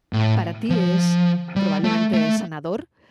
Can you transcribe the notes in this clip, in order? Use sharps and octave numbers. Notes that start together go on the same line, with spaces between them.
A2
F3
G3
A3
A3